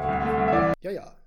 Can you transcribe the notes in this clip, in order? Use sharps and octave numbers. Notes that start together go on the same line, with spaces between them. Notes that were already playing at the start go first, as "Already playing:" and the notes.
Already playing: D2
C2
A3
C2
E5
E3 D5